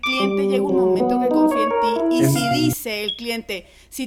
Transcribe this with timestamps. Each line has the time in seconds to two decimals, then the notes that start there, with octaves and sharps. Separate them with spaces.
0.03 D6
0.20 G3
0.69 F#3
1.00 B3
1.31 D#4
1.51 C#5
1.71 A#4
1.96 E4
2.22 C#3
2.36 F5
2.51 B2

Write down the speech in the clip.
cliente llega un momento que confía en ti y Es- si dice el cliente, si